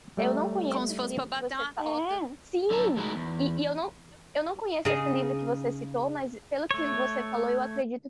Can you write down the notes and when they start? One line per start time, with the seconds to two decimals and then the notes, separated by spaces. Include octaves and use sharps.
0.17 G3 A3 C#5 A#5
2.70 D3 F#3 E4 A4 A5 A#5
2.96 G#3 A3 D#4 E4 F#4 A#4
3.15 E2
4.85 C#3 D#4 G#4
6.71 A3 C#5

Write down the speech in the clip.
Eu não conheço. Como se fosse para bater uma cota. É, sim. E, e, eu não. Eu não conheço esse livro que você citou, mas pelo que você falou, eu acredito